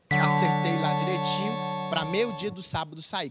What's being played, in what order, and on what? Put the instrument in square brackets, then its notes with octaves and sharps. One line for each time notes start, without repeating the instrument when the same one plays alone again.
[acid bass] D3 [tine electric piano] F#3 F#5 B6 [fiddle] C#5 A5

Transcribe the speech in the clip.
acertei lá direitinho, para meio dia do sábado sair.